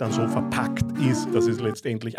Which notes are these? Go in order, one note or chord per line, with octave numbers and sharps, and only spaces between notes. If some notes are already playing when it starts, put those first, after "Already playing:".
C#3 G3 A#3 E4
D4
C#4
D4
E4
D4
G4
F4
G4